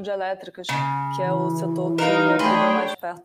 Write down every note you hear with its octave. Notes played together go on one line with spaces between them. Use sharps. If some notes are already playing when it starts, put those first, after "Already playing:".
C#3
E3
D#4 A#4 B4 F5
A3 D4 G#4 C#5 G5 B5 C6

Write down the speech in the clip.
de elétricas, que é o setor que eu cubro mais perto